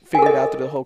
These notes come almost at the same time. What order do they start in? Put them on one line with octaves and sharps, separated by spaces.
G#5 A#4 A4 D#5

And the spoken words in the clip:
figure it out through the whole